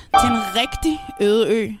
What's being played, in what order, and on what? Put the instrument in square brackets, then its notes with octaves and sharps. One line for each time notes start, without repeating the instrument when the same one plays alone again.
[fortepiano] G5 D6 E6